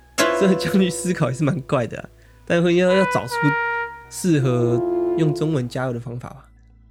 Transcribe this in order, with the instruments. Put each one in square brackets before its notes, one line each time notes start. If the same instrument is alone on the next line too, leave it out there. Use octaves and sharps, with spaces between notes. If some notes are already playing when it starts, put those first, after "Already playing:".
[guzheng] E4 F4 B4 C#5 E5 F5
[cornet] B4
A#4
[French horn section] F2 E4 F4